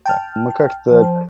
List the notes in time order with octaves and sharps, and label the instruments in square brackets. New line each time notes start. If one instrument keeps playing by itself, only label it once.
[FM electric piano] G5 A5 F6
[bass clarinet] F3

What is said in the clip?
так. Мы как-то